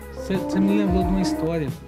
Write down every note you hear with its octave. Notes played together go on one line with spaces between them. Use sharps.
C4
D4
D#4
D#4
F4
D4
D#4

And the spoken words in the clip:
Você me lembrou de uma história